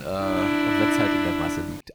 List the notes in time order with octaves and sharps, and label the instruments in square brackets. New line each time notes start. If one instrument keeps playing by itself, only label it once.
[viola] D4 E4